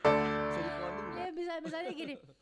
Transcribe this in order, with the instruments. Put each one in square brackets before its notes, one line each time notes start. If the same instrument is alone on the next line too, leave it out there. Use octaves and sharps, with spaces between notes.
[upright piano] D2 D3 A3 A4 D5